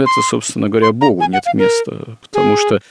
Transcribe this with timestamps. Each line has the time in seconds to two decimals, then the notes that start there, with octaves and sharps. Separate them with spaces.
0.06 C6
0.82 C6
1.01 A#5
1.20 G#5
1.33 F#5
1.46 F5
1.59 A#4
2.34 G#4